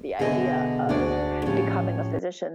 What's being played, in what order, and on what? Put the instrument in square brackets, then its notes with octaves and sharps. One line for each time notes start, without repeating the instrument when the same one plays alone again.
[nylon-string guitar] B2 D3 G#4 D#5 E5
D2 D4 F#4 G#4 D5
A2 F3 C#4 G4